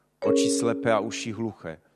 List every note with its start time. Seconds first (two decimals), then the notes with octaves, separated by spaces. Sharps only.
0.22 C#4 G#4 A#4 C#5